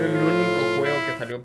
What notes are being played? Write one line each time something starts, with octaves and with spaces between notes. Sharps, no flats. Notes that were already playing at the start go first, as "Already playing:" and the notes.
Already playing: A2 F3
F4
E4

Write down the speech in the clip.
el único juego que salió